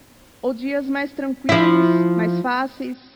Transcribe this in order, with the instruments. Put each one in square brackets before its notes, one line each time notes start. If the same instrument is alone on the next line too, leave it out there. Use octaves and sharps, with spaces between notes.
[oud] F3 E4